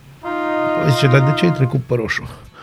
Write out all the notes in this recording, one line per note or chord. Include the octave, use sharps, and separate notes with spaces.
D#4 F4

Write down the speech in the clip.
Bă, zice, dar de ce ai trecut pe roșu?